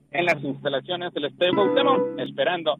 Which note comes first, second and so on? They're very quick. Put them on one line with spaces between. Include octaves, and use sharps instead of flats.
E4 B3 B4 D4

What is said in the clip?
en las instalaciones del Estadio Cuauhtémoc, esperando,